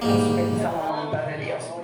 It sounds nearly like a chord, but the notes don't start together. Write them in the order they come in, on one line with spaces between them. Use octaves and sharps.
A#3 G#2 G3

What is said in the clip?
que te sujetes a la voluntad de Dios.